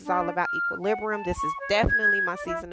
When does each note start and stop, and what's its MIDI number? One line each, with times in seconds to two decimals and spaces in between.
0.05 0.31 62
0.42 0.75 89
0.82 1.04 78
1.10 1.32 81
1.36 1.57 85
1.60 1.82 73
1.88 2.26 92
2.33 2.43 74
2.45 2.58 64